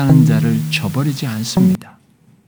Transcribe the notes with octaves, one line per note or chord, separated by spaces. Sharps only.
D#3
F#3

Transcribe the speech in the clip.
하는 자를 저버리지 않습니다.